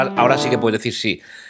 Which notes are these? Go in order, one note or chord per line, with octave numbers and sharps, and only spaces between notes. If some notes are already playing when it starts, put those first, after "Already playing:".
Already playing: G3
D3 E4
B3